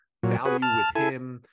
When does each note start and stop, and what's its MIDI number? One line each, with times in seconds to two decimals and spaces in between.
0.23 0.37 46
0.23 0.37 54
0.45 0.57 66
0.45 0.57 68
0.45 0.57 71
0.62 0.90 81
0.62 0.90 89
0.95 1.09 64
0.95 1.09 69
0.95 1.09 80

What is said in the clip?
value with him.